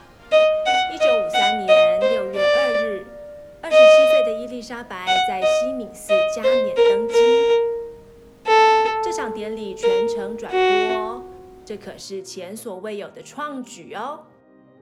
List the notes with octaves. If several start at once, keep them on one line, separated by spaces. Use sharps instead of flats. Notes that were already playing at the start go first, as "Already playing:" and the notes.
D#5
F#5
D#5
F#5
D#5
C5
D5
D#5
F#5
D#5
D#5
C5
A#4
A#4
A4
A#4
F#4